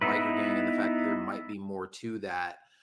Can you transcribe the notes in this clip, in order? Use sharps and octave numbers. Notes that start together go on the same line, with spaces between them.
B3 D#4 E4 B4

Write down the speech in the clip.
biker gang, and the fact that there might be more to that.